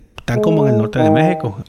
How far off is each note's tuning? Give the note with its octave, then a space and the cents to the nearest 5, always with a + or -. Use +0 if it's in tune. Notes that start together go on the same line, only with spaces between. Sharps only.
G#3 +30
D#3 +20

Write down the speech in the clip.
están como en el norte de México.